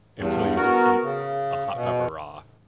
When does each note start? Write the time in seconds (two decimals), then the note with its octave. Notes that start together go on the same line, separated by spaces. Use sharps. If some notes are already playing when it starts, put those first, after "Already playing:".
0.18 E2 G2
0.56 B3 F#4 A#4
1.03 C#3
1.75 B2